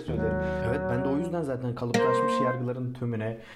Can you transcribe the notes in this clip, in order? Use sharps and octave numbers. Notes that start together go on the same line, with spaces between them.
D#2 F#3
A#3 C5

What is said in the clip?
söylerim. Evet ben de o yüzden zaten kalıplaşmış yargıların tümüne